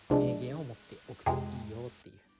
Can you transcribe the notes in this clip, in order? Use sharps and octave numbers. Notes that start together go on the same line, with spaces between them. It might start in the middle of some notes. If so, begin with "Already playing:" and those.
C2 C3 F3 G#3 D4
F2 C3 G#3